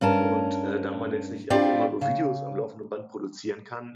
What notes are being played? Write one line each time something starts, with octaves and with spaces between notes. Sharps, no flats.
G2 C#4 A#4 A5
C4 D4 E4 F4 G4 D5
C#3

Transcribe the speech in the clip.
Und äh, da man jetzt nicht auch immer nur Videos am laufenden Band produzieren kann,